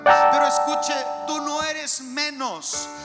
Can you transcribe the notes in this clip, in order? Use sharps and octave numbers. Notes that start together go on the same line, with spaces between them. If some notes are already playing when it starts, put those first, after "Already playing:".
D5 F#5 G5 A5 A#5 E6